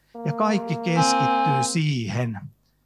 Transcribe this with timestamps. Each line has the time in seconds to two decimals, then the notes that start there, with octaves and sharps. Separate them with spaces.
0.16 A#3
0.96 C4 G#5